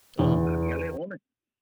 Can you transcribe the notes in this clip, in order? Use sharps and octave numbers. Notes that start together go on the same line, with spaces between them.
E2